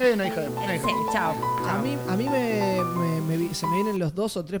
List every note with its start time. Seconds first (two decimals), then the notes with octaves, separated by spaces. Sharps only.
0.23 A3 G5
0.46 B2
0.57 A5
0.69 A3
0.84 C6
0.91 A3 B5
1.08 A5
1.14 A3
1.25 A5
1.36 B2
1.42 B5
1.60 B2
1.83 B2
2.05 B2
2.27 B2 A5
2.50 B2
2.61 A5
2.72 B2
2.78 D6
2.96 C3 C6
3.18 G3
3.41 G3
3.64 G3 B5